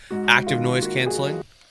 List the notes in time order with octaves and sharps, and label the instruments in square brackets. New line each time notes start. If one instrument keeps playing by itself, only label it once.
[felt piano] G#2 F#4
D#3 F4
A#3 F#4
G#4
F#3